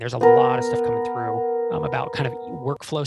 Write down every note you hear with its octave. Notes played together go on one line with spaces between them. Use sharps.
B3 A#4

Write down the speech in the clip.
there's a lot of stuff coming through um, about kind of workflow